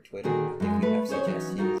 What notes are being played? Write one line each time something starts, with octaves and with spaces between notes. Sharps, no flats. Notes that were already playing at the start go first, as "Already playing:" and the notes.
A#2 D3 D#3 F#4 G#4
F#2 G#3 G#5
A3 B4
C#4 G#4 C5 C#5
E3 F#3 C#4 D#4
G3 D#4 F4 F#4 G#4 A#4